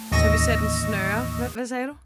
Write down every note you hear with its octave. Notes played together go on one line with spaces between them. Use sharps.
A1 D#2 D#5 C#6 E6 A#6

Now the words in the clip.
Så har vi sat en snøre. Hvad, hvad sagde du?